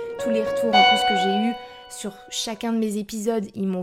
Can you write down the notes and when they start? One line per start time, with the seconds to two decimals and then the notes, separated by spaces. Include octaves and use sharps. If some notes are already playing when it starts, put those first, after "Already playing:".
Already playing: A#4
0.19 C#5
0.46 C#5
0.74 B4 F#5